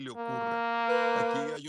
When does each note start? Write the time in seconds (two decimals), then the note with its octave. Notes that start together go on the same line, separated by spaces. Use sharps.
0.17 A#3
0.89 B4